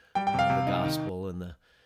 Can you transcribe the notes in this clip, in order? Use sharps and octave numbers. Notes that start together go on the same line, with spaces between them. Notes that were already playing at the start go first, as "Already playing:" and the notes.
G3 G5
G5
C3 F5
C3
D#4
D#3